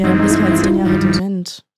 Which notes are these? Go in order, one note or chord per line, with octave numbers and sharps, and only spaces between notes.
G2 E3 G#3 C4 D#4
D#4
E4
E4
F4
G2 D#3 G3